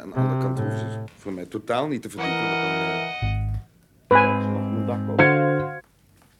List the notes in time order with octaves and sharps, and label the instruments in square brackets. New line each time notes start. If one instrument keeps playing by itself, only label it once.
[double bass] C3
A2
[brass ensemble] E3 A#4 [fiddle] D#5 F#5
[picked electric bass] G#1
[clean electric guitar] G#2 C4 [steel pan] B4 G#5
[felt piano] D3 G#6 C#7 [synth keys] F#4 C5 F5